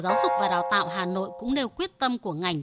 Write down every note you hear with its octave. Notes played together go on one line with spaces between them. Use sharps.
C5 F5 G#5 A#5 C#6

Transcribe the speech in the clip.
Giáo dục và Đào tạo Hà Nội cũng nêu quyết tâm của ngành